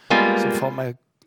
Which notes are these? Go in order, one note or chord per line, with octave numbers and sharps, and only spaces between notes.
G3 G#3 A#3 B3 F4